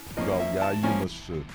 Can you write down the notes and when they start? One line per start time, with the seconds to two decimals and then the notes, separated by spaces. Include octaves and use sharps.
0.17 F3 A#3 C#4 D#5
0.40 E5
0.62 A5
0.83 F3 A#3 C#4 G#5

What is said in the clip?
Portugal e há aí umas